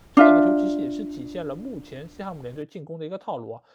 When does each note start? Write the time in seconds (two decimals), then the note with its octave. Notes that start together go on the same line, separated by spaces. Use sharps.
0.17 D4 F4 E5